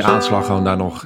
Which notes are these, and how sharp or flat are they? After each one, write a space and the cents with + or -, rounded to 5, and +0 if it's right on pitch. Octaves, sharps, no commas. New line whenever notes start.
B3 +0 G4 +15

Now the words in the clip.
survival-modus. aanslag gewoon daar nog.